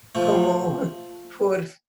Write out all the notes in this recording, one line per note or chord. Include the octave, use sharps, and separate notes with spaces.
F3 A3